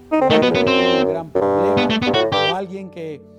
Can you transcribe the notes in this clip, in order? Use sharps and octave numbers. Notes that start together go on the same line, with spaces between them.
D#4
C4
D#3 A3
B2 B3
E2
F#2 B3
C4
F#2
G2
B3
A3
B3
G2
A2 F#4
G2 G4